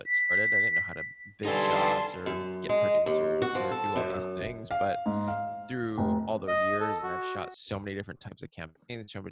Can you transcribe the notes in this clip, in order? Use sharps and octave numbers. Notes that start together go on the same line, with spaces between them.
B6
D3 G3 D#4 A4 B4 G#5 A5 C6
F#2
G#3
D#2
F#4
F3
A4
F#2
F5
G#2
F5
F1
D#5
A4
F#4